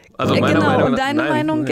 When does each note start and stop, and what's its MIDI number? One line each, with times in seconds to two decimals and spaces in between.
0.24 0.85 44
0.24 0.85 51
0.24 0.85 53
0.24 0.85 55
0.24 0.85 56